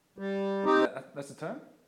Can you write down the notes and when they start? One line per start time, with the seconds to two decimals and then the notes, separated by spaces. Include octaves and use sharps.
0.18 G3
0.65 C4 D#4 G4